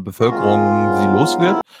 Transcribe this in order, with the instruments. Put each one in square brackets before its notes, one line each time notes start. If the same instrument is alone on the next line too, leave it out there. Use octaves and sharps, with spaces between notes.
[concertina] F#4
[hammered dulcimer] D#3 G#3 C4 [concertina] F4
[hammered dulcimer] F#3 B3 D#4
[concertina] F4
[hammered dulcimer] D#3 G3 C4 [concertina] E4